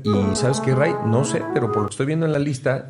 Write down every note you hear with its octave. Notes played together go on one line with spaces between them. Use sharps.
G#4
B3
A3
G#3
G#3
A3
G#3
G#3
G#3
A3
E4
E4
F#4
G#4